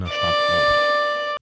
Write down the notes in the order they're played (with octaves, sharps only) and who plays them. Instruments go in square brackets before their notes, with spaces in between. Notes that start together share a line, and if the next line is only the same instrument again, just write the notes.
[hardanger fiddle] D5